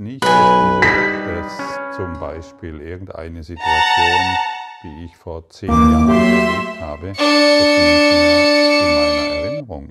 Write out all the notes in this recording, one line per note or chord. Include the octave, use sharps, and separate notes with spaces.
B1 B4 G#5
G3 D#4 B6
C#4
F#5 A5 A#5
D#2 E3 A#3 D6
F#3 A3 G4 E5 C6
D4 C#7